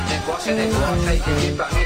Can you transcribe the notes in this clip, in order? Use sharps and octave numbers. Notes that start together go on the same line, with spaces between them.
A3
F3
D3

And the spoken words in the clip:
Negócio é negócio, aí dever pra mim,